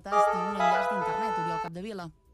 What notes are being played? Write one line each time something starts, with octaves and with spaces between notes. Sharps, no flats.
G#4 D#5 D6 F6
A4
E5 F5 G#5 B5 D#6
B4
A4